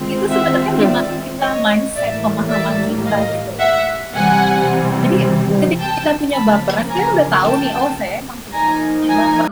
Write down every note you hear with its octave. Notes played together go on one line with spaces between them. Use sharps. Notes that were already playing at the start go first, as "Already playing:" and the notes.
Already playing: D#3 G#3 C4 F4
E5 F#5
D5 E5
C#5 D#5
A2 E3 G3 A#3 D5 E5
D5 E5
D#5 F5
E5 F#5
C3 E3 G3 C4 F#5 G#5
G5 A5
C#3 F3 A#3 A5 B5
G#5 A#5
G5 A5
F3 A#3 D#4 G#5 A#5
G#5 A#5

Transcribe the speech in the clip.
itu sebenarnya hmm. gimana kita mindset pemahaman kita gitu loh. Jadi hmm. ketika kita punya baperan, kita udah tahu nih, oh saya emang punya potensinya baper.